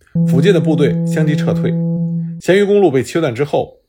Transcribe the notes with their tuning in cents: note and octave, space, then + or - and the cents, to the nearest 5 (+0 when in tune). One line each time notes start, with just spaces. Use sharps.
E3 +25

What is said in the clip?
附近的部队相继撤退，咸鱼公路被切断之后。